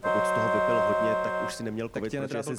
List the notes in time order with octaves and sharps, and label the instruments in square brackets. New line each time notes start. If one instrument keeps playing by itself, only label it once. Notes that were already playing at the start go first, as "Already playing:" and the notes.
[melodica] F#3 C5 [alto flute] D#5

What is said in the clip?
Pokud z toho vypil hodně, tak už si neměl tak covid, tě protože jsi covid,